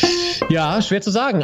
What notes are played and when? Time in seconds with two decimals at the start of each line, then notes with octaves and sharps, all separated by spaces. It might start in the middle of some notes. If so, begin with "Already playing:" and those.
0.03 F4
0.42 C5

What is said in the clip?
ja, schwer zu sagen.